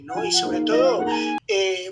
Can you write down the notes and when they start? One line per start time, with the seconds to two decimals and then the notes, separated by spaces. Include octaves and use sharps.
0.09 F#5
0.15 F3 G#5
0.33 F#5
0.42 A#3 D#4 G#4
0.52 F5
0.71 F3 D#5
0.84 F5
0.98 A#3 D#4 G#4 F#5
1.06 A#5
1.12 G#5